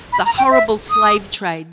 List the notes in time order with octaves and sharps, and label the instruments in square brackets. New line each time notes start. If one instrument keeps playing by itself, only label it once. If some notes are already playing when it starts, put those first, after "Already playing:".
[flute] B5
A#5
G5
E5
D#6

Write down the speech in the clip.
the horrible slave trade